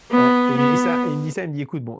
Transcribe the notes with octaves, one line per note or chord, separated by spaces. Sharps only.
B3
B3